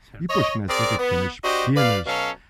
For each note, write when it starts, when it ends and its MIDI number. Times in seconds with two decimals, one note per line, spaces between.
0.29 0.54 73
0.29 0.54 75
0.69 0.96 60
0.69 0.96 68
0.69 0.96 70
0.69 0.96 74
0.98 1.27 59
1.43 1.66 62
1.43 1.66 66
1.43 1.66 67
1.43 1.66 72
1.43 1.66 75
1.76 1.98 71
1.76 1.98 74
1.76 1.98 77
2.06 2.30 47
2.06 2.30 54
2.06 2.30 61
2.06 2.30 69
2.06 2.30 77